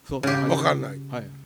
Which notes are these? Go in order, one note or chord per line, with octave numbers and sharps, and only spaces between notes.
C#3 G4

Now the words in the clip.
そう。はい。わかんない。はい。